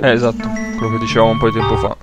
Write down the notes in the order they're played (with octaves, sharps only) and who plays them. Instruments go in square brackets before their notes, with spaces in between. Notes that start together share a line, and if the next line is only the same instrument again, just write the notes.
[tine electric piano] G#3 A#3
[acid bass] A3
[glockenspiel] B6
C#6 B6 C#7
[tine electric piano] D3 C#6 [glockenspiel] G7
[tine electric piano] C#2 G#2 C3 [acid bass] G4 [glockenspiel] G#5 A#5 D#6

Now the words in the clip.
Eh, esatto, quello che dicevamo un po' di tempo fa.